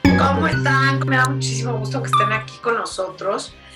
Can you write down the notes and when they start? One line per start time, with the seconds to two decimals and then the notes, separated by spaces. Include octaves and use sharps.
0.05 F#2 F3 C#4 G#6 C#7
0.52 C3 F#6
2.13 D6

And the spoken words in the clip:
¿Cómo están? Me da muchísimo gusto que estén aquí con nosotros.